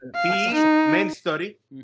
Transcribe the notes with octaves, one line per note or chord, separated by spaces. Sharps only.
F5
D#4